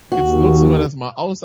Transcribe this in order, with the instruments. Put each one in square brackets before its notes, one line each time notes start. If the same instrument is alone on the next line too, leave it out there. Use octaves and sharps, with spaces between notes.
[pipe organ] D#2 [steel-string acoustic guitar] F#4